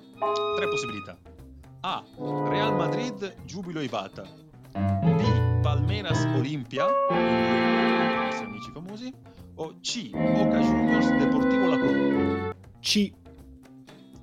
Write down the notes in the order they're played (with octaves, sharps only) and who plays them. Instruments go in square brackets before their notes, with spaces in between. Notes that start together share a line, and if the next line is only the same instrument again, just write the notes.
[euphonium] G#4 [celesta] E5 G#5 C6 [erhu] D#6
[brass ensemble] D3 F3 G#3 B3 B4
[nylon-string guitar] G2
[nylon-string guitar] C#3 G#4 A4 [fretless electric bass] E3 F3 G#3
[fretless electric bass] F2 A#2 [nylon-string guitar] D4 F#4 B4
[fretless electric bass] B2 [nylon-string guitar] D#3 E4 G4
[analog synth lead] C#5
[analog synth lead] F3 [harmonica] A3 C4 G#5 [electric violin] A#3 G4
[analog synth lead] D6
[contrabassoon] D#2 [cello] E3 C4 [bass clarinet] G#3
[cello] D2 A#3
[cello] F3 B4 [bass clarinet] C4
[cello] B4
[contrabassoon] C#2
[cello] F#2 A4 [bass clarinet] F#4